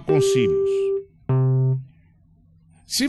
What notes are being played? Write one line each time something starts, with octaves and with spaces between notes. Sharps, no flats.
G4
C3